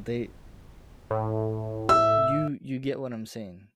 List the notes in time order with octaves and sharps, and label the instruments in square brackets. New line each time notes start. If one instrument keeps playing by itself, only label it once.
[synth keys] A2
[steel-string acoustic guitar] E5 [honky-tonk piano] E6